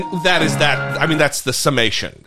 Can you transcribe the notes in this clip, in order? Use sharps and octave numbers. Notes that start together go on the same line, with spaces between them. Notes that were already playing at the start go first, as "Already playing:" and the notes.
Already playing: D#3 A#5
C#2 C#3 G#3
F6
F6